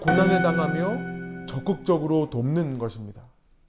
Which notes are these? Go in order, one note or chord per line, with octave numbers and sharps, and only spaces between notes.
C2 F3 F#5 G5